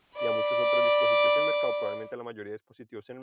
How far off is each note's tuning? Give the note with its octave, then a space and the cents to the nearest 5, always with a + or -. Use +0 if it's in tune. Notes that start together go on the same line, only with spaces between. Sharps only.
D5 +0 B5 -15